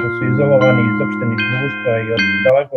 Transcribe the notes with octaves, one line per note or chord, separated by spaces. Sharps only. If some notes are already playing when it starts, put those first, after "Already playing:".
Already playing: A#2 C6 F6 C7
G#2
G#2 C6 F6 C7
G6 C7 D#7 G7
G2 G6 C7 D#7 G7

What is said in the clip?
da su izolovani, izopšteni iz društva i od, daleko